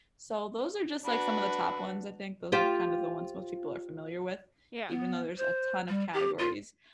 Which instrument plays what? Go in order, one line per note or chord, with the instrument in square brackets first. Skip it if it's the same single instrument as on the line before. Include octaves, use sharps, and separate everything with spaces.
[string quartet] D4 F#4 B4 [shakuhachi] B5
[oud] F4 G4 C5
[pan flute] B3
C5
G3
G4
F4